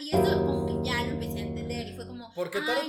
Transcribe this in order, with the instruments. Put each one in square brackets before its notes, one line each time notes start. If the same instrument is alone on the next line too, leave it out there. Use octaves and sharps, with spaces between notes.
[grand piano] F#1 F#3 F5 [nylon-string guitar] D#2 E4 G4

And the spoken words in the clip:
Y eso como que ya lo empecé a entender y fue como... Porque "Ay, tarde o no".